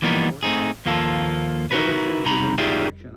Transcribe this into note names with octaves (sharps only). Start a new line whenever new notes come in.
E3 F3 G3 A#3 B3 D#4
A3 C4 D#4 G#4
D#2 F3 A#3 F4 A4
D#4 E4 F#4 A#4 B4
C2 C3 D#4 A#5 B5
D#4 F4 G4 G#4 D5 E5